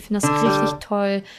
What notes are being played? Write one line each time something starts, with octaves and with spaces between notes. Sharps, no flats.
D3
G3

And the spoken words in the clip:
finden das richtig toll,